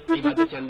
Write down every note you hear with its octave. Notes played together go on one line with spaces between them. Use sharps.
E4
D4
E4